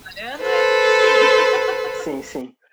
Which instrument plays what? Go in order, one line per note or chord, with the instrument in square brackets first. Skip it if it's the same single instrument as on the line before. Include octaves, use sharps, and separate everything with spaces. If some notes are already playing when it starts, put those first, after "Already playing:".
[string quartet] A4 B4 C5